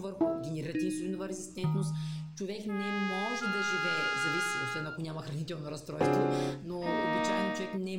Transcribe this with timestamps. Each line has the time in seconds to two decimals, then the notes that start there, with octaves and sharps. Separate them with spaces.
0.21 E4
0.75 D#4
1.64 D#3
2.71 G#4
3.41 G#4 F6
6.01 C#3 F3 C4 D4 F#4 G#4
6.83 A#3 D#4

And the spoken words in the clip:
върху генерат инсулинова резистентност, човек не може да живее, зависи, освен ако няма хранително разстройство, но обичайно човек не